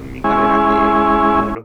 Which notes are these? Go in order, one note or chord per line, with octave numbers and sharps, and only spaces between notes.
G#3 C#4 E4 G#5